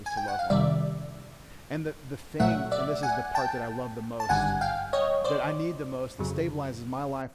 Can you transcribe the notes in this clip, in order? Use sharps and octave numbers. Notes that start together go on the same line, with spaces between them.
G#5
G5
F#5
F5
F2 C3 D#3 G3 D5 E5
B1 A#2 F#3 A3 E5 F#5
D5 E5
F#5 G#5
G5 A5
A5
G#1 G2 D3 G3 F#5 G#5
F5 G5
C#5 D#5
C5 D5
F2 C#3 F#3